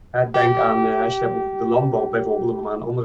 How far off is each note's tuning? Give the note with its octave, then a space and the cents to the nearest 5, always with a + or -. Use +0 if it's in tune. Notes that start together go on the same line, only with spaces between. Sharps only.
G4 -25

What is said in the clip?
denk aan, als je het hebt over de landbouw bijvoorbeeld, om maar een ander